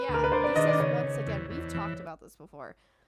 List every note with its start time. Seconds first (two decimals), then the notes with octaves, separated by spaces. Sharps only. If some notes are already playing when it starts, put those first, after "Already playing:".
Already playing: B4
0.09 D2
0.14 A#4
0.24 B4
0.32 D4 C5
0.44 D5
0.56 D#3 D#5
0.68 D5
0.80 C#3 C#5
1.03 C#3
1.27 E2
1.50 E2
1.74 E3